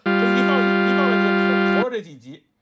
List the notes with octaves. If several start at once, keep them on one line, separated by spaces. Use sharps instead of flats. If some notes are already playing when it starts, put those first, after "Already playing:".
G3 F4